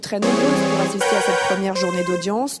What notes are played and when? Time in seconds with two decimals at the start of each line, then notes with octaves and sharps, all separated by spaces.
0.22 E3 G3 C4 G#4 C#5
1.00 A#4 B4 C#5 F#5 G5 G6
1.75 C5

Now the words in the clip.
très nombreuses pour assister à cette première journée d'audience.